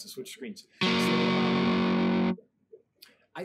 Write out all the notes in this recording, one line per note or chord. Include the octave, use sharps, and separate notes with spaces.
F#3 A#3